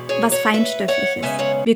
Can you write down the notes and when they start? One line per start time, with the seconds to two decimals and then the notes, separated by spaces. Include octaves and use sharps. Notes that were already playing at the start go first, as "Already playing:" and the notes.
Already playing: E2 B2 G#3 B3
0.09 G#4 C#5
0.32 C#5 F#5
0.54 B4 E5
0.88 C#5 F#5
1.22 F#2 C#3 G#3 B3 E5 G#5
1.39 C#5 F#5